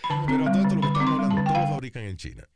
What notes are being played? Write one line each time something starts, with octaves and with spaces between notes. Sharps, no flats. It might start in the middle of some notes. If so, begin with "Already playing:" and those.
B5
D3 A5
C4
G3
D3
D3 B5
D6
C4
C6
G3
A5
D3
G5
D3 F5